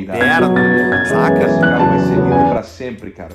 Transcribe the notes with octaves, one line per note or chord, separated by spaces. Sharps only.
B2 G#6
F#3 B3
B2 A6
F#3 B3
F#2 G#6
E3 G#3 B3
F#2
E3 G#3 B3
E2 F#6
C#3 F#3 B3 A5
E2
C#3 F#3 B3
E2 G#5